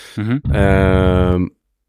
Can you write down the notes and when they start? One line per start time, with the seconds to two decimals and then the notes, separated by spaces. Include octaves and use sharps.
0.45 D#1 C#2